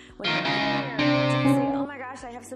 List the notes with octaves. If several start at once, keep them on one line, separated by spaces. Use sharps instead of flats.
D#3 F3
C#3 G#3
C3 D4
C#4